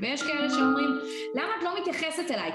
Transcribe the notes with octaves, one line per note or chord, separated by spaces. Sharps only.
D#4 F6
C4
D#6
A4 F6
D#4
A4
A4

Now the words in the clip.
ויש כאלה שאומרים, למה את לא מתייחסת אליי?